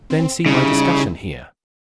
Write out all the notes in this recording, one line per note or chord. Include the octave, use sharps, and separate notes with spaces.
C4
C#3 G3 D#4 E4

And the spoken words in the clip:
then see my discussion here.